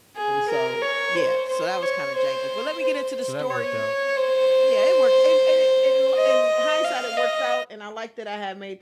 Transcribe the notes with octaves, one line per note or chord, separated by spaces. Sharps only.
G#4
A#4
C#5
C5
C5
C#5
C5
C5
C#5
C5
D#5
F5
D#5